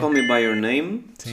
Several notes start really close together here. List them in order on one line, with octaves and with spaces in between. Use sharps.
A6 C7 F#7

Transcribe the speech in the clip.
Call Me By Your Name Sim.